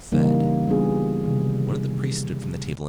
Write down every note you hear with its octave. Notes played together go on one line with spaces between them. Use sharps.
C#3 E3 G3 A#3 D#4
G3 B3 D4 F4 G#4
C3 D#3 G3